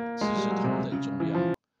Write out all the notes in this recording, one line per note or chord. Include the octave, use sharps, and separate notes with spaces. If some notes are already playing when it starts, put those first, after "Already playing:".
Already playing: A#3
G#3
G3
F#3
C3
C#3
E3
F3